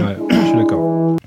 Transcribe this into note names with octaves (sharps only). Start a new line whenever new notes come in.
G#3 D4 E4
E3